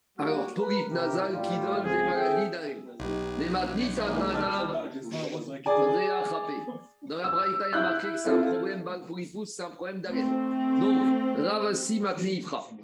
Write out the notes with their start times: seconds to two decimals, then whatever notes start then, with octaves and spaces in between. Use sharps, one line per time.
0.18 G3 A#3 F#4
0.57 A#4 B4
0.90 C3 D#3 E4 G4 A#4
1.29 A2 G3 F4
1.83 C#2 C#3 C4 G#4
2.13 C4 G#4 A4 E5 G5
3.00 B1 D#4 G4
4.06 G#3 A#3 D#4
4.32 A5 E6 F6
5.66 G#4 D5 G#5
7.24 E6
7.73 E4 F#6 G6
8.25 C4 E4 F4 A4
10.05 A3 C4